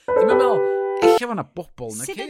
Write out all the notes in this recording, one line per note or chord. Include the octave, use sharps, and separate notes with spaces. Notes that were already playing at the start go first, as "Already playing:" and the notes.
B4
A4 C5
G4 B4
F4 A4